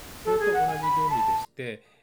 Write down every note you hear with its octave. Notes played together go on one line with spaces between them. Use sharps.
A4
G#4
F#5
G#5
B5
A5